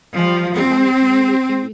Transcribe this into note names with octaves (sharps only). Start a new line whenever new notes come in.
F3
C4